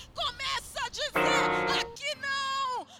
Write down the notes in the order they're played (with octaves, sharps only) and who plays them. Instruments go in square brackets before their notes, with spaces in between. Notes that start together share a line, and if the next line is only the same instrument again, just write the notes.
[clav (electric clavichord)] F#2 D#3 C5 [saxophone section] D3 F3 F#3 [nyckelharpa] A#4